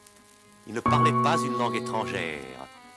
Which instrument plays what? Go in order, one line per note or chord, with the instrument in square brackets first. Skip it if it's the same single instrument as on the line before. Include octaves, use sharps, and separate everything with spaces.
[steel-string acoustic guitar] B2 [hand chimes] A#3 [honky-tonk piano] C#6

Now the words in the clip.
Ils ne parlaient pas une langue étrangère.